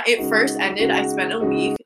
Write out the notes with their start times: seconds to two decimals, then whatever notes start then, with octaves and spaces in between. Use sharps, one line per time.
0.17 C#3 G#3 D#4 F#4
0.79 C#3 G#3 D#4 F#4
1.40 C#3 G#3 D#4 F#4